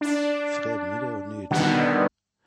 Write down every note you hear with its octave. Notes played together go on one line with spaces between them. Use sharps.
D4
B2 D3 D#3 G3 B3